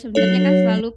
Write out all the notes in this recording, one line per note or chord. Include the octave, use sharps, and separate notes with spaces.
F#3 D4 A4 C#5